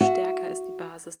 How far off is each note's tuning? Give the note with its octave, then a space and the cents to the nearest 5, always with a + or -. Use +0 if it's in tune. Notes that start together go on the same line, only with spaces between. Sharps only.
F#4 +0 E5 +25